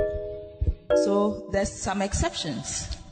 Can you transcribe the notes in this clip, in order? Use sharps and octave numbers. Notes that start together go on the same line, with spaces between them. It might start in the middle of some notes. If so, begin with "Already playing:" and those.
Already playing: E4 G#4 B4 D#5
D#4 F#4 B4 D5